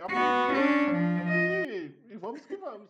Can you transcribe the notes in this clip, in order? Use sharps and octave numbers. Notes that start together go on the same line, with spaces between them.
B3 F#4
C#4 D4
F3
D#5